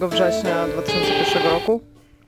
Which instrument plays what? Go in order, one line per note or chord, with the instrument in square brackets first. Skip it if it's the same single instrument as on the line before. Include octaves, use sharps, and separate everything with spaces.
[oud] A3 E4
D3 B4 C5
[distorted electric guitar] G#4
G4 G#4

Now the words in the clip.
września 2001 roku,